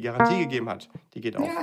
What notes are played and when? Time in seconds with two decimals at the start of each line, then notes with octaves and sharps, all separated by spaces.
0.20 A#3